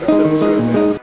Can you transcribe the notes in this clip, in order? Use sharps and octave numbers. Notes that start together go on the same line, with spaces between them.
G#3 D#4
D#3
G#3 D#4
A#2
G#3 D#4